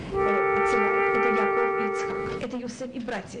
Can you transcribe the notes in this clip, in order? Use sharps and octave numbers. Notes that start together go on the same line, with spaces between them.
G4 A4 A#4